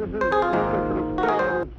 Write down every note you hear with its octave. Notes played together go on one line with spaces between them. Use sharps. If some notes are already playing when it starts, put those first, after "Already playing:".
Already playing: F2
C5
G#4
F4
G#2 D#3 A#3
F#4
A#4
G#4
C5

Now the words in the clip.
this is Inspector Lestrade of